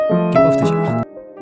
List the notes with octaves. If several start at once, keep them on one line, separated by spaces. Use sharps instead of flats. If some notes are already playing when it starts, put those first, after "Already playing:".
Already playing: D#5
F3 A3
C#3 E5
E3 G#3
A#2